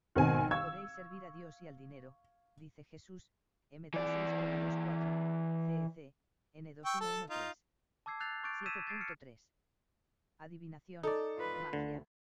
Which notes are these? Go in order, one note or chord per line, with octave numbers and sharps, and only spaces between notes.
G#1 B2 D#3 C4 C5 G#5
F5 C#6 E6 G#6
E3 D5
G5 C#6 E6
A4 A5
D#4 F4
A5 D6 E6 G#6 C7
E6 F#6 G6 A6 C7 F7
C#6 D6 F#6 G6 A6 D7
E6 G#6 B6 D#7 E7
G#6 A6 C7 D7
F6 C#7
D#4 A4 D5
F4 B4
D2 D3